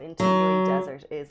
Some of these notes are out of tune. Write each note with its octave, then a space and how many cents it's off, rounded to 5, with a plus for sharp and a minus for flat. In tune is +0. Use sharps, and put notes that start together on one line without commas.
F#3 +15